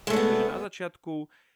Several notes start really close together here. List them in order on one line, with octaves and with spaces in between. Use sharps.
G#3 A3 D4 B3